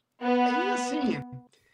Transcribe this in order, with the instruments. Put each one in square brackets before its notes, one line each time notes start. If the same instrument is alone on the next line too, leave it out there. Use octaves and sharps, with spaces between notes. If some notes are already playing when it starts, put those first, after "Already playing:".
[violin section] B3